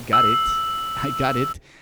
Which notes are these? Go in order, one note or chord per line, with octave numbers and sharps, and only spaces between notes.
E6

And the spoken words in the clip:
got it. I got it.